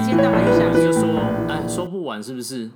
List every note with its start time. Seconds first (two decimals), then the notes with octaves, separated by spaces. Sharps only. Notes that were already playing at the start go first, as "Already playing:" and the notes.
Already playing: A2
0.12 E3
0.19 C#5
0.33 A#1
0.47 B4
0.54 E3
0.74 E3 B4
0.96 A2
1.17 A#1
1.38 E3
1.59 A#1